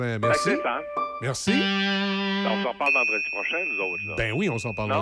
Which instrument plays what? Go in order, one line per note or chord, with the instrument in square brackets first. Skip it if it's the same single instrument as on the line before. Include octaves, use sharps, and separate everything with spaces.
[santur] D5
D6
[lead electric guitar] G3
[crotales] D#7 E7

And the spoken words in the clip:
euh, merci. Merci. Ben, on s'en parle vendredi prochain, nous autres, là. Ben oui, on s'en parle Non?